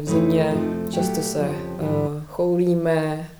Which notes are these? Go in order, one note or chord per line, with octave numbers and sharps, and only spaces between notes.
F2 C#3 E3 A3 D#4
F2 C3 F3 A3
A#2 F#3 A3 G4
F2 C#3 F3
G#2 E3 G3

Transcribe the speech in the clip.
v zimě. Často se uh, choulíme,